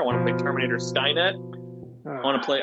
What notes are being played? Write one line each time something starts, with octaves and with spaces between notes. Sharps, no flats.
B2 F3